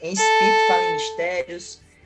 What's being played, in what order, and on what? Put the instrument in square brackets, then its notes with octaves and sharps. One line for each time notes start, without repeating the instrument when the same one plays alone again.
[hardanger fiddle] A4